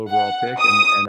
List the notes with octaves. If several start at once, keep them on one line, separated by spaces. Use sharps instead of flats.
F#5
D#6